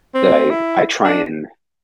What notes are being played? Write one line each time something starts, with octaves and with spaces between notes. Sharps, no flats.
C4
E4
D4